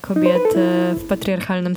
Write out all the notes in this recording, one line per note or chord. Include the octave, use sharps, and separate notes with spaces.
D#4
C5
B4
A4
E4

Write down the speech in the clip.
kobiety w patriarchalnym